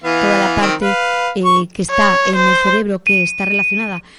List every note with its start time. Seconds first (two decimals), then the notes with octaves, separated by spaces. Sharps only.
0.04 E3 B3 F5
0.61 D#3 C4
0.82 B4 F5
1.45 C#6
1.90 C#5
2.36 C5
3.07 D#7